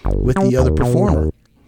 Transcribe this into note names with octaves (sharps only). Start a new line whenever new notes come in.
G1
G3
D#2
B2
D#2